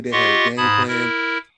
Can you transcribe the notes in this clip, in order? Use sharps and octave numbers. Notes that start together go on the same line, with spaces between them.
F4 G4 D#5 F#5 C6 C#6
G#2 A5 B5 D#6 G#6
E4 A#4